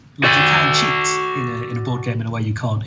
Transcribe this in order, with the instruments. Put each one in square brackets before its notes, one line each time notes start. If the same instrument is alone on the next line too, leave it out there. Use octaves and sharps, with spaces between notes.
[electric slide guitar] F#4 D5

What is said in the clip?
like you can cheat in a in a board game in a way you can't